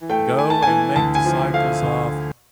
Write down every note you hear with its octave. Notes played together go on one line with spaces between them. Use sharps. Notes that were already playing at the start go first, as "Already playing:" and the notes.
Already playing: E3
A3 G5
A3 G#5
A5
E3 G#5
D2 A5
G#5
F3
A3 F5
D2